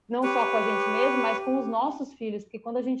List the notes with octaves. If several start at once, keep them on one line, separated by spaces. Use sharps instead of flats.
G4 B4 C#5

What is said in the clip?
não só com a gente mesmo, mas com os nossos filhos, porque quando a gente